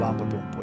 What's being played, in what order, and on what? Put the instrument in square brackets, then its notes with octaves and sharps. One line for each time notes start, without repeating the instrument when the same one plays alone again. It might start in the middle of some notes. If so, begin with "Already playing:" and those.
Already playing: [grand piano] F#2 D3 G3 C4 [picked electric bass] A2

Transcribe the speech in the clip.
lämpöpumppu,